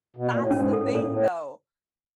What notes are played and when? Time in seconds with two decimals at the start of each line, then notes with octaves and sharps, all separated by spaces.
0.16 B2
0.28 A#2
0.39 A2
0.50 G#2 C#4
0.73 A4
0.80 A2
0.89 A#2
0.95 A2 A4
1.10 A2